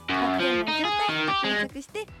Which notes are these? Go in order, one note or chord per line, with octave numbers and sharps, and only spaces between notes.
F#2
F3
D#4
G#4
D#3
G4
G#3